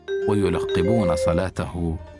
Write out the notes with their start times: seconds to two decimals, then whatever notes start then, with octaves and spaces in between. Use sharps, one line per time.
0.08 G4
0.69 G4
0.85 C5
1.00 C5
1.16 C5